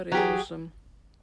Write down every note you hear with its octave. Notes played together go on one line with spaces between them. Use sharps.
F#3 G4 G#4